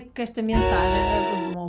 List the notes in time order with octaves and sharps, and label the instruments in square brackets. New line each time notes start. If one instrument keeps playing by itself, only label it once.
[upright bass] G#1 C#2 [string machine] E4 A#4 A5 [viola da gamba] F#4 C#5 [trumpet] A#5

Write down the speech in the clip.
que esta mensagem, ah, bom,